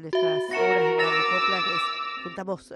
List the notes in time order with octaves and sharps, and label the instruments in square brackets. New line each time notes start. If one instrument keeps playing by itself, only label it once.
[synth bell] F#4 E5
[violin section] F#4 A#4 [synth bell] A#6 C#7 E7
[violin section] D6 E6 [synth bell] A6 A#6 F7